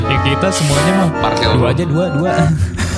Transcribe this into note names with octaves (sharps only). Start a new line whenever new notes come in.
C#4 A4 D#5
E4 F#4 G4 B4 D5 D#5
C3 D4 A#4 A5 F6
F3
E2 C4 F6
D4 F#4 F5 A5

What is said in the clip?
Ya kita semuanya mah Parkir dua aja dua dua.